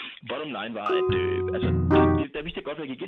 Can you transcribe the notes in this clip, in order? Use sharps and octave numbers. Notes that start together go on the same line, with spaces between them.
F#4 D#6
F#2
F2 B2 D#3
D#4 F#4 G4